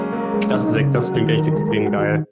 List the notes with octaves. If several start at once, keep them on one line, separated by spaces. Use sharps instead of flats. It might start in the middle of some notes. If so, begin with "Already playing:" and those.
Already playing: F#3 G#3 A#3 C#4
F#3 A#3 A#4
G#3
D#4
C#3
F#3 F#4
D#3
A#4
G#3
F#4
D#3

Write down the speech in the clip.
das ist, das klingt echt extrem geil.